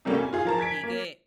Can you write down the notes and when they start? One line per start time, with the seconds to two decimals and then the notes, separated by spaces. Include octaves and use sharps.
0.05 C3 G3 A3 A#3 C#4 F#4
0.18 G#5
0.33 F4 G#4 F5
0.45 F3 A#4 A5
0.58 G#5 G#6 B6 D7
0.83 A#3